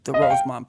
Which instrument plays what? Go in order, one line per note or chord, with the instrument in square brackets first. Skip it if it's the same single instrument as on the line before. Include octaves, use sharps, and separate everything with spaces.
[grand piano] D#5
F5
G5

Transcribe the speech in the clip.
the Rosemont